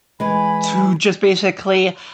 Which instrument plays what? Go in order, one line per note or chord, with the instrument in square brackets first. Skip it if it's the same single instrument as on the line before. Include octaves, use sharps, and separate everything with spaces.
[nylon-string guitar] E3 G#3 [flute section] G#5 B5